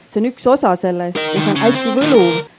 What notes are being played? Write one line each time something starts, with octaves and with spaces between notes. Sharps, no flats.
A#4 D#5
C#2 D#3
C#3
C4
A#2 D#3
D2 A#4